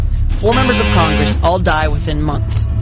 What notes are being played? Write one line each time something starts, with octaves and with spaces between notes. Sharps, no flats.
G#3 C5